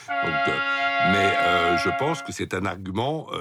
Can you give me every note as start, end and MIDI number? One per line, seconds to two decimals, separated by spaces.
0.10 2.27 61
0.10 2.27 77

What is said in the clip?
Donc, mais je pense que c'est un argument